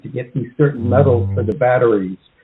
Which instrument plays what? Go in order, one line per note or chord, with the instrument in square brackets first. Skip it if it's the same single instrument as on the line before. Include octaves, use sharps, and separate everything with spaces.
[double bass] G2